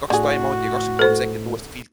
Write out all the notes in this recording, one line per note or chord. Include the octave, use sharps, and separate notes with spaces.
A2 D3 F#4 G#4
A4 C5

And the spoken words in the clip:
kaks time-out'i ja kakskümmend kolm sekundit uuesti field